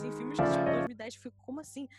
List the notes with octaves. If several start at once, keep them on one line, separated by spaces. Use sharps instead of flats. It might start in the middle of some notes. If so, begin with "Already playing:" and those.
Already playing: D#3 G#3 B3
C#3 F3 A3 C#4 D5 E5
C#5 D#5